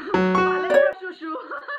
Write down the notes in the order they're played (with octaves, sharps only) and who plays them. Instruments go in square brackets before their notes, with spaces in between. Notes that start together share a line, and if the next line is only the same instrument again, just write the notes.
[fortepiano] F#3
F#4 C#6
[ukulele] C#5 D5